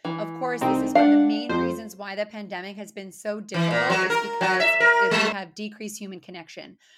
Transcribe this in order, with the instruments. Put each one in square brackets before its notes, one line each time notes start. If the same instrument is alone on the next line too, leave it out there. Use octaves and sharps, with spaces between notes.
[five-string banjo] E3
[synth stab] C2 C4 D#4
[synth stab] D4 F#5 [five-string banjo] F5
[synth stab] F2 F3 C5
[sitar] E3
A#2
F#3
A#4
F#3
E5
A#4
G#3